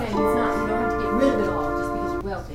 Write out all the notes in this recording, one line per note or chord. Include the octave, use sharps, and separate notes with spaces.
D4 F4 A4 B5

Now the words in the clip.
what I'm saying, it's not, you don't have to get rid of it all just because you're wealthy.